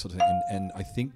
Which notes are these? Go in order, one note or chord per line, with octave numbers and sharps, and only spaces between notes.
F5